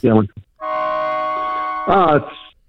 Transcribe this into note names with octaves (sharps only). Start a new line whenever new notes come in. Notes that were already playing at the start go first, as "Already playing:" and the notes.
D#4 D#5 F#5 C6 C#6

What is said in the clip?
Yeah. One, uh, it's